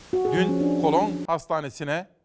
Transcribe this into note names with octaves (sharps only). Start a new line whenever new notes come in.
F#4
G#4
F3
C#4
D4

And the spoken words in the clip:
Dün Kolon Hastanesi'ne,